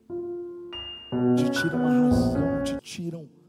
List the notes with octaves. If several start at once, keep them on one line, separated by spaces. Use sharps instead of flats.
F4
F7
B2
C#4
F#6
B3
A#1
C#4